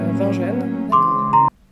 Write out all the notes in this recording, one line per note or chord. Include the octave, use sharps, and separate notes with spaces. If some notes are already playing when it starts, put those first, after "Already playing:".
Already playing: A2 F#3 A#3 C#4
C#3 E3 G#3 C4 C6 D6
A#5 C6